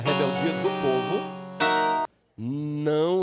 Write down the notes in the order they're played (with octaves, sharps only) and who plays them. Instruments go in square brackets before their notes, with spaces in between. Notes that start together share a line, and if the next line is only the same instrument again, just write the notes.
[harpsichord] C#3 F#3
[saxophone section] F#2 E3 F#5
D#4 G4
[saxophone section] A#3 A#4 [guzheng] D#4 F#4 E5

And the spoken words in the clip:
rebeldia do povo não